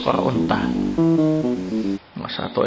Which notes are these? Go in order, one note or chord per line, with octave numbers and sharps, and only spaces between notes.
F#2
E2
F#1
B1
G1
E3
D#3
B2
F#2
A2
G2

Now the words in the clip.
ekor unta. Satu